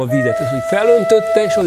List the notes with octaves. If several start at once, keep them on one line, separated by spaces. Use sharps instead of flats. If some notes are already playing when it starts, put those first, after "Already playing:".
D#5
E5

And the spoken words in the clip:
a videt. Ez, hogy felöntötte, és az